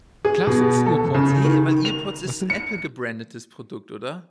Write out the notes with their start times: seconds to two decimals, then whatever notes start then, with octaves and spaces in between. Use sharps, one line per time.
0.25 G#4
0.47 B2
0.86 A4
1.14 C#3
1.45 D#3
1.85 F7
2.50 C#7